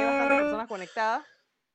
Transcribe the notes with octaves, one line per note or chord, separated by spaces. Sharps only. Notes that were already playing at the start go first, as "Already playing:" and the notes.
Already playing: C#4
C#4
D4